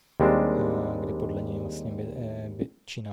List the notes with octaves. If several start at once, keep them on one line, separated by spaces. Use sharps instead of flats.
D#2 G3 G#3 C4 D4